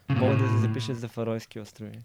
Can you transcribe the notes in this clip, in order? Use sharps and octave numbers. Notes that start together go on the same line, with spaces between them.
C#3
A#2
A2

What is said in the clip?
Мога Колко? да се запиша за Фаройски острови.